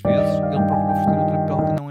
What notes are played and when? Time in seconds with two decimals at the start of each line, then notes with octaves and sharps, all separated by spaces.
0.05 G2 D#3 D5
0.17 D#5
0.30 D5
0.43 F5
0.55 G2 D#3 G5
0.72 G#5
0.89 G5
1.06 G2 D#3
1.59 D#3